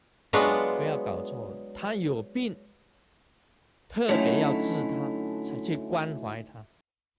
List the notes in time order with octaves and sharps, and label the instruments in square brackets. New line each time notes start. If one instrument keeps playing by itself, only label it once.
[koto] F#3 G#3 B3 D4 F4 F#5
[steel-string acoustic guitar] D3 F#3 A3 C#4 D#4 E4